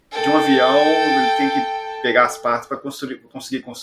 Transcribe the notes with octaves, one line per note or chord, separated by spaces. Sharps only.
A4 G5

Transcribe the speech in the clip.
De um avião, ele tem que pegar as partes para conseguir